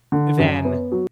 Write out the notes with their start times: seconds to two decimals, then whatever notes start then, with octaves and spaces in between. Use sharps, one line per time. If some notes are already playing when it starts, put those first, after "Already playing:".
0.12 D3
0.39 F#2
0.65 B3
0.92 F#3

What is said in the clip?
than